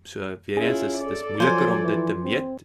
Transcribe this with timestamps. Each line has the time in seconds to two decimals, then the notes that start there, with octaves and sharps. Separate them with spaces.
0.57 C#4 E4 F4 G#4
1.00 A4 D5
1.40 F3 F#3 C5 G#5
1.81 E3
2.24 C4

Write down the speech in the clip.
So weer eens is dis moeiliker om dit te meet.